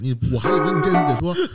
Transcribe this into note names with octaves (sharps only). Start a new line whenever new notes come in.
D#4 F#4 G#4 C5
D4 E5 F#5